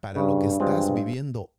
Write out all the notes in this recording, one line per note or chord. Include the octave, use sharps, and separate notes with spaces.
G2 C#3
G2 G#3 C4 F4